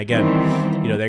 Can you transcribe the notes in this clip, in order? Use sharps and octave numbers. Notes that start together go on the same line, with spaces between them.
D#3 E3 G3 B3 C4 E4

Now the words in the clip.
again, you know, they're